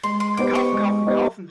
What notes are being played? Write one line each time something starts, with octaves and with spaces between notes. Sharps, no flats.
G#3 C6
C6
B3 D#4 G4 C5 D6
C#6
G#3
B3 D#4 G4 C5